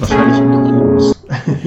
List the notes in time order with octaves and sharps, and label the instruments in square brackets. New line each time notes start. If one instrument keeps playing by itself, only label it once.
[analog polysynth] B2 A3 C#4 G#4